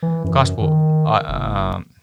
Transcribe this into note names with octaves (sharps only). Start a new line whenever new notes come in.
E3
F#2
D#3
F#1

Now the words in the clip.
kasvu ää,